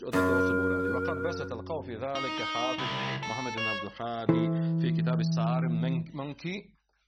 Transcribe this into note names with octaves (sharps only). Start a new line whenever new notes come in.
F#2 A#4
D#4
D#4
C2
A4
C#5
E3 E4 A4 C5